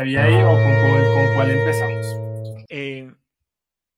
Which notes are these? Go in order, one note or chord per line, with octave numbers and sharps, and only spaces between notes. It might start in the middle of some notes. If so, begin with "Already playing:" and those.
A2 A#4